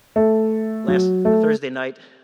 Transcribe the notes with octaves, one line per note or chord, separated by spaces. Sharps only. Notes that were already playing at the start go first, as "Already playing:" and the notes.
A3
F#3
A3